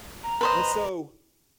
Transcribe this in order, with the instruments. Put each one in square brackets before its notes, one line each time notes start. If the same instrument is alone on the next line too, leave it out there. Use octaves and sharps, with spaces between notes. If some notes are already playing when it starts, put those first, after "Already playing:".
[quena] A#5
[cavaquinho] B4 C5 D#5